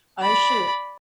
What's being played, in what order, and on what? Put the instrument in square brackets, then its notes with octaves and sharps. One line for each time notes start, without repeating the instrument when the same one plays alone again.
[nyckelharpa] D5 B5